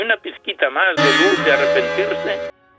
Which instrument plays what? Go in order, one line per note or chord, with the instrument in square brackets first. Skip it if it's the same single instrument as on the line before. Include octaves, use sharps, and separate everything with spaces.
[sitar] D#3 C#4 D4
E2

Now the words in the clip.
una pizquita más de luz de arrepentirse,